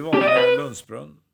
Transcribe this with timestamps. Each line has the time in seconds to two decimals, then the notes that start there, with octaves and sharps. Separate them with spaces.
0.14 G4
0.21 D5
0.29 D#5
0.36 B4